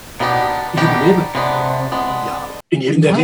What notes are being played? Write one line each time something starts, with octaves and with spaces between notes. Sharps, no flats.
B2 D#3 B3 D4 G4
B2 D#3 B3 D4 G4
C3 G#3 B3 D4
G#3 B3 D4